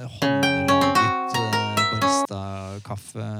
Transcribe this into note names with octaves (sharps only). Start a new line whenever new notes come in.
C#3
G5
C#4
C4
F#4
A#5
A#4
E5
C#4